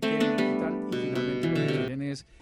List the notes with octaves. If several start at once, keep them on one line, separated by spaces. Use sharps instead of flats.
A3 C4
B3 D4
G3 B3
B2
B2
E3
D3
C3